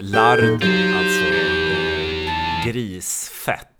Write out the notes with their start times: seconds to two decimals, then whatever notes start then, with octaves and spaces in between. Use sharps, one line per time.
0.13 E4 G4 A4 G6
0.40 A#2 D#4
0.62 F#3 D#4 F4 G4 C5 G6
1.33 E2
2.27 A5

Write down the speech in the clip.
lardo, alltså eh, grisfett